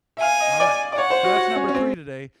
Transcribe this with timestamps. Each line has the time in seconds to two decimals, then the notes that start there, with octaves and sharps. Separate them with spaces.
0.17 E5
0.21 F5 G#5
0.40 D#5
0.60 D5
0.92 D5
0.98 C#5 F#5
1.10 C5
1.24 F#4
1.36 F#4
1.55 C#4
1.68 C#4
1.74 C4